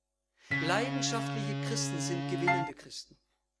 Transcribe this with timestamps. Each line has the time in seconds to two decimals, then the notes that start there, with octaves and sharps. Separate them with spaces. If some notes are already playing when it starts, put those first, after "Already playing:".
0.51 C#3 B6
2.47 F5 A5 C7